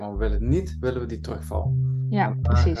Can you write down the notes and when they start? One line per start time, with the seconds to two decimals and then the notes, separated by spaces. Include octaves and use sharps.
0.15 G#1
0.47 D#2
1.65 C3
2.43 E2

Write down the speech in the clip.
Want we willen het niet, willen we die terugval. Ja, daar, precies.